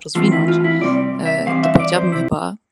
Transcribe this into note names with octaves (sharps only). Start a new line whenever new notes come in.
E3 A3 C4 F4
E4
F4
E4
C3 G3 C4 D5
E5
E3 G3 C4 F5
E5
D5
C5
C3 E4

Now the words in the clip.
rozwinąć, e, to powiedziałabym chyba,